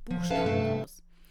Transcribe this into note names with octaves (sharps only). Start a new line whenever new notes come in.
F3
C#4 A4 B4 E5 F5 A5
G2 C3 A3